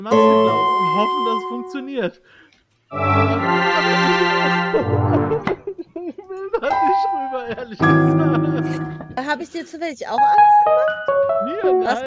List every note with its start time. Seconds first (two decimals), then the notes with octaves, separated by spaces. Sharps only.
0.11 A2 A3 C#5 C6
0.48 F#4
2.90 G2 D3 C#4 E5 D6 E6
3.36 F3 G4 A5 C6 F6 B6
4.77 G2 A#2 D3
6.70 G5 B5
7.79 G#1 D#3 E3 F#3 D6 G#6
10.18 G#5
10.38 G#5
10.67 D#5
10.88 F#6
11.08 C#5
11.29 E5
11.64 F#4